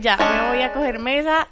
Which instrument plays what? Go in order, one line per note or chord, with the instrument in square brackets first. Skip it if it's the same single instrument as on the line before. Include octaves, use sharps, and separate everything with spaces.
[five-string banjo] G#3 C#4 D4